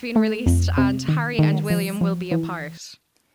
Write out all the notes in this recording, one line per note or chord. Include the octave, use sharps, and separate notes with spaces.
A3
F2
C3
D#3
D#3
F3
F3
E3